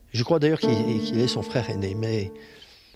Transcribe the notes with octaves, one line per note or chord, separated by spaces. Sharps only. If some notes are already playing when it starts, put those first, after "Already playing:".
D3 A3 A#3